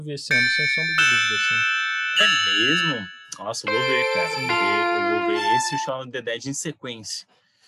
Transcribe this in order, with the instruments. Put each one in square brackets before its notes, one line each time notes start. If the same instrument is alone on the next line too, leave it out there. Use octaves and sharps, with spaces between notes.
[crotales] G6 A6 C#7 D7
E6 F#6 G6 E7 G7
E6 G#6 A6 F7 F#7
[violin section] A4 D7 [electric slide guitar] C5
[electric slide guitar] F4
[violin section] A5